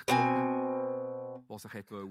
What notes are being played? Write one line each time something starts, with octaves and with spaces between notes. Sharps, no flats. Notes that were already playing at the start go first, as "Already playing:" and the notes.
B2 C4 G#5